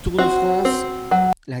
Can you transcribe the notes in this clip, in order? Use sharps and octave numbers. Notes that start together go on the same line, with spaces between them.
C4 F#4
C4
F#3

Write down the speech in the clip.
Tour de France. La